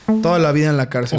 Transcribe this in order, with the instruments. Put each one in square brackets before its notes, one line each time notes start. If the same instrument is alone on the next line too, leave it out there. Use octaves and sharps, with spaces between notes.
[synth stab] A3